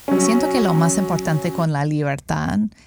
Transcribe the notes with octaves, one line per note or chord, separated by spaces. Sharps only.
F#3 C#4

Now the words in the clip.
Siento que lo más importante con la libertad